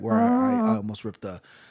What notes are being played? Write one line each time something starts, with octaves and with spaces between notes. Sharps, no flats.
A3
A#3
B3
C4
B3
A3